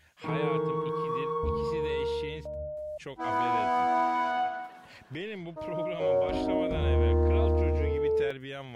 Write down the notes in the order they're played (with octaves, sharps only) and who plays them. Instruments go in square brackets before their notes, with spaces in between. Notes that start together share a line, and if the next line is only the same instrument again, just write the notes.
[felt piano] D#3 E3 A4 [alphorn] A#4 [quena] C#6
[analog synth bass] D2
[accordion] B3 E4 [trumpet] F#5
[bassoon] D#4
[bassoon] F#2 [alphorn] C#5
[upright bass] C4 [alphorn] D#4
[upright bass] D#2 B3 [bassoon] D#3 [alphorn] F4
[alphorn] A4